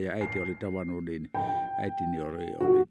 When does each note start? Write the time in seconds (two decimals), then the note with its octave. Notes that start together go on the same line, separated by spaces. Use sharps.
0.21 C7
1.34 G5
2.60 F#4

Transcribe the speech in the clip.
ja äiti oli tavannut, niin äitini oli, oli